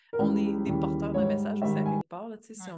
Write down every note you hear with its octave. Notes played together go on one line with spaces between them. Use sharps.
A#4
C#2 C#3 E3 G3 B4
D#2 C#3 E3 G3
G#2 G3 C#5
G#2 D#3 G3 E5
G#5